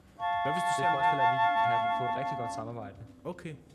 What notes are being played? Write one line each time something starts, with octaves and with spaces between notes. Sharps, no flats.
F5 A5 C#6